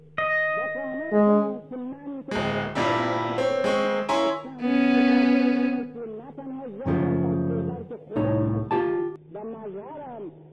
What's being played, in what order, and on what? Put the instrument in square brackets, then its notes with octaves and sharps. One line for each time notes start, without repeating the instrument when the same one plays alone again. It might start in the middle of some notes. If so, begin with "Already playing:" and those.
[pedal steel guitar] D#5
[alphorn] G#3
[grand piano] D1 G#3
G2 A#2 G3 E4
C4 C#5
G#3 C4 C#6
C#4 E4 G#5 A#5 C6 C#6
[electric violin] B3 C#4
[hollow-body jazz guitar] F#2 C#3 F3 A3
C2 A2 D#4 C#5
F4 G4 A5